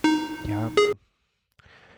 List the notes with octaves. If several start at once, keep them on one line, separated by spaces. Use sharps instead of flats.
D#4
G#4